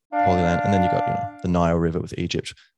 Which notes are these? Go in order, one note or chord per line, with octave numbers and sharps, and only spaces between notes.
D4 F5